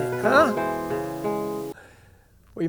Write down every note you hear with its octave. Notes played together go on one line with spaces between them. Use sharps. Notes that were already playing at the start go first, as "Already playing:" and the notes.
Already playing: B2 F5
B4
G#3
C5
E3 C5
C#3
G#3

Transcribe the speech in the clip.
it? Huh? We